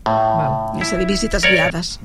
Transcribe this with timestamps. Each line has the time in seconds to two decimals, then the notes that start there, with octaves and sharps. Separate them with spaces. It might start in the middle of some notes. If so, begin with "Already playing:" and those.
0.06 A2
0.81 E4
1.43 A#4 C#5 D5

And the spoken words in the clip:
val. és a dir, visites guiades.